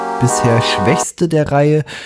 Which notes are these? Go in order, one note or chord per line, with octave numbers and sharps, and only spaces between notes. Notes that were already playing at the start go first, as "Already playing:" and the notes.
Already playing: F#3 A#3 C#4 G4
G#3 B3 D#4 F#4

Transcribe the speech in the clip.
bisher schwächste der Reihe,